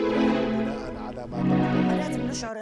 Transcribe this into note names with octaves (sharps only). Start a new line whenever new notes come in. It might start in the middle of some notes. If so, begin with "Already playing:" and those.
Already playing: A3 C4 E4 G#4 B4
C#3 F#3 B3 D#4 F#4